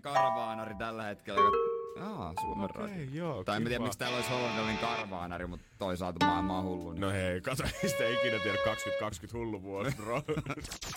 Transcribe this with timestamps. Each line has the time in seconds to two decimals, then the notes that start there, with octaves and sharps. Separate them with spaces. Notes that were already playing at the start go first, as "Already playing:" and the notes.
0.15 E5 G5 B5 D6
1.37 G4 G#4 C#6
1.53 A#4
2.37 A5
4.05 A3 F#4
6.21 D4
7.75 C#5